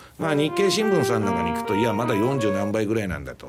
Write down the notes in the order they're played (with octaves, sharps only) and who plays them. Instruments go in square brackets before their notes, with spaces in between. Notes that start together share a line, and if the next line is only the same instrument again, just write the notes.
[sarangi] G3
F4
G4
A#3
A#4
E4
C#5